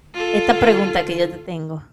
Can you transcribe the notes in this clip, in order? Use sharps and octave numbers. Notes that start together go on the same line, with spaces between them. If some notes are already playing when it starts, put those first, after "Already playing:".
F4 A4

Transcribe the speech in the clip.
Esta pregunta que yo te tengo.